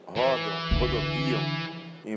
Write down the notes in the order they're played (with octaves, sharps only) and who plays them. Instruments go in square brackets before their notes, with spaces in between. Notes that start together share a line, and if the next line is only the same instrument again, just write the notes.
[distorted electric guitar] E3
[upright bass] D3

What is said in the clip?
rodam, rodopiam em